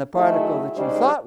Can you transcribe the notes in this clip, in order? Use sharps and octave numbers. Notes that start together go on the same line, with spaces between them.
D#3 F#3 A3 E4 G#4 D#5
C#3 G3 G#3 D#4 G4 C5